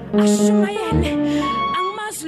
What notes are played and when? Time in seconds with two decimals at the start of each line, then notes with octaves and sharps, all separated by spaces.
0.14 G#3
0.39 G#3
0.76 A4
0.91 D#2
1.05 D4
1.42 C#6